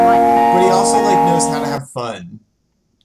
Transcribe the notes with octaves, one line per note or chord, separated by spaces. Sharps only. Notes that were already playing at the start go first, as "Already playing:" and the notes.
Already playing: A#2 A#3 C#4 F5 A#5
G#5
A#5
D#3 C#4 C#6
G#5 A#5